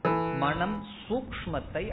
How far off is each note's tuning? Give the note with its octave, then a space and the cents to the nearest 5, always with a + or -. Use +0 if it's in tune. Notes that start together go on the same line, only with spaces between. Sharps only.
E3 +0 A4 +0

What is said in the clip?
மனம் சூக்மத்தை